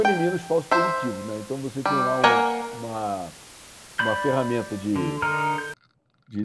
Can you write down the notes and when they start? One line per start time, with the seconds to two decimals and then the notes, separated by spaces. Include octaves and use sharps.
0.05 G5
0.71 C5 E5
1.85 G3
2.24 A#3 A#4 F#5 G#5
3.99 D5 B5 G6
4.96 D3
5.22 D3 D#4 A#4 A#5 F6
5.58 G6